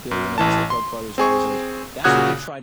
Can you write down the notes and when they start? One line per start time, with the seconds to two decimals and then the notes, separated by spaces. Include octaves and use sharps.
0.11 F#2
0.38 A1 E3 A5
0.70 C6
1.18 C4 G#4 C#6
2.04 A#2 C#3 F#4 D#6 F#6 G#6